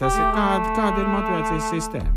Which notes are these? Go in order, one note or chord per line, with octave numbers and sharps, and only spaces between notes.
G4
A3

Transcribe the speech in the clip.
Tas jā. ir kāda, kāda ir motivācijas sistēma.